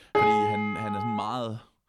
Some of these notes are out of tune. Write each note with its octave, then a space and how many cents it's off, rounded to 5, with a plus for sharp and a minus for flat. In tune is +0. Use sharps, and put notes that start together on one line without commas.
G#4 +20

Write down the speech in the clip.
fordi han, han er sådan meget,